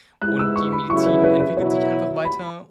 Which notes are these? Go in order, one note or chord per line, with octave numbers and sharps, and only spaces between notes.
G#2 G#3 B3 E4 F#6
E6
C#6
B5
C#3 F#3 B3 E4 C#6
B4
B4
B4
B2 F#3 E4 C#5
B5